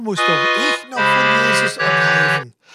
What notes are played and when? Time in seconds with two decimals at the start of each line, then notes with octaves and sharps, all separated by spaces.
0.17 F4 B4 D#5 G#5 C#6 D#6
0.96 C#3 G#3 G4 C5 B5
1.79 D3 E3 G4 C#5 F#6 G6